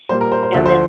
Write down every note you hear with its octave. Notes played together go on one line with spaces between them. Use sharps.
A#2 G3 A#3 C5
A#4
C5
C5
D2 D3 A3 E5
C5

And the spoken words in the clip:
and then